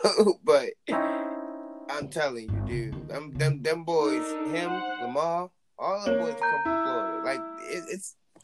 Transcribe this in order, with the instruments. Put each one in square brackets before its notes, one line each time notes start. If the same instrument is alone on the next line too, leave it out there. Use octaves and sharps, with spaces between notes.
[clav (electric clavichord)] C4 C#4 D#4 E4
[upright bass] G1
C3
D#3
C#3
[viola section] D4 D#4 A4 A#4
C5 F#5
[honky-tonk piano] A#3 [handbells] C#5
[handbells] A#5 G6
[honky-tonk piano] E4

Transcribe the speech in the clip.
but I'm telling you, dude, them them them boys, him, Lamar, all them boys that come from Florida, like it, it's